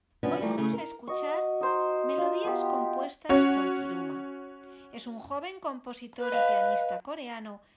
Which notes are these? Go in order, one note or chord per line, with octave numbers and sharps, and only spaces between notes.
C#3 F3 B3 C#4 D4
E3 F3 G3 A3 A#3
C#3 A3
A#4
F#4 D#5 C#6
D#4 C5
F4
B3 G4
C#4 F#4 C#5
B4
D#5 F5